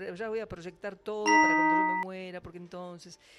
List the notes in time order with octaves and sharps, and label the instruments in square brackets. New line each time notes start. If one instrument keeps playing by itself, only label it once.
[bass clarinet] D#4 [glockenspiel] A#5 B6